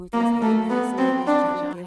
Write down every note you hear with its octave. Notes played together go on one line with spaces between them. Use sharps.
A#3
A3
B3
C4
D4